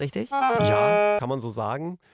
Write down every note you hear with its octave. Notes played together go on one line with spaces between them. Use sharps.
C#4
C4
A#3
G#3